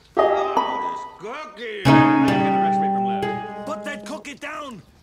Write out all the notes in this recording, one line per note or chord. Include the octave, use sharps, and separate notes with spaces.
G4 G#4 D#5
B5
C#3 C#4 D#4
G3
G#3